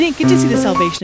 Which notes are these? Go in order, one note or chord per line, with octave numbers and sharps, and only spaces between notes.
C3
C4
C#6